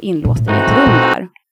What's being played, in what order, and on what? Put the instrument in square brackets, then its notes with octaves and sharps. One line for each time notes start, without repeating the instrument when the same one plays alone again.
[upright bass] A#2
A2
[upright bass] G#2 [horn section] E3 A3 C4 D#4 F#4
[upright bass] A2
A#2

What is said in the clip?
inlåsta i ett rum där